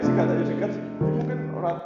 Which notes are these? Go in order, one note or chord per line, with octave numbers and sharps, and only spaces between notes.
C3 F3 A3 D4
D#3 G3 C4